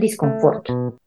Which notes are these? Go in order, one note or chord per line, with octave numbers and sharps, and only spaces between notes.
A3
B2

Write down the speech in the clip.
disconfort,